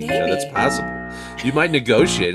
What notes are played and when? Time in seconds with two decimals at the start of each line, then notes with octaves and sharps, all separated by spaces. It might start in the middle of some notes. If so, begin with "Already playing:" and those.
0.09 C#5 F5 A6 C7 D#7
0.56 B1 G#5 E6 A#6
1.98 A#1 F3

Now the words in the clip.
You know, that's possible. You might negotiate.